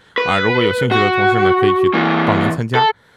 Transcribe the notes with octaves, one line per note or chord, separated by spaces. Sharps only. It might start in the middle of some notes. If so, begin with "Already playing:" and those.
B4
F#4
E3 A#3
A4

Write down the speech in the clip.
啊，如果有兴趣的同事呢，可以去报名参加。